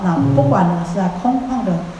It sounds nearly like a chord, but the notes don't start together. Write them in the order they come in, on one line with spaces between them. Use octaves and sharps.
C#4 A#2 C#3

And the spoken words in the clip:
那不管呢是在空旷的